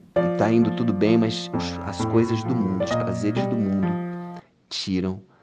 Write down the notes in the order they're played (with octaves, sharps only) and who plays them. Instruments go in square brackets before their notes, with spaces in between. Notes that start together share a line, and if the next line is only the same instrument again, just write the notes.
[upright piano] F3 D5
F3
F3
F2
A2
F3
D5
A#2 D#5
G3
F3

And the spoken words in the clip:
está indo tudo bem, mas os, as coisas do mundo, os prazeres do mundo, tiram